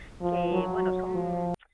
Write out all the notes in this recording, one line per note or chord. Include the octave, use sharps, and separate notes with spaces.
F3
F#3
F#3
F3